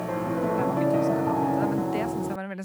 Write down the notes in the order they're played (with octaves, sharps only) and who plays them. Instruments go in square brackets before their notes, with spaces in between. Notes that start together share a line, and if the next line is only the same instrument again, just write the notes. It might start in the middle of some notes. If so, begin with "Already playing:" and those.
Already playing: [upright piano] B1 F3 A3 C#5
A2 C5
F3
B4
A3
C#3 C#5
E3 D5
G#1 D#5
F#2 E5
C#3 A5
G#5
E3
D3
F#3
E1